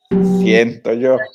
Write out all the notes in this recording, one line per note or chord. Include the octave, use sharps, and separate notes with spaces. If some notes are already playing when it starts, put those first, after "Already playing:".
F#3 B3 G4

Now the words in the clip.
Siento yo.